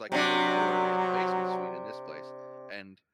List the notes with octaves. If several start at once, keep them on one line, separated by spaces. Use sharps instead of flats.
C3 F#3 D4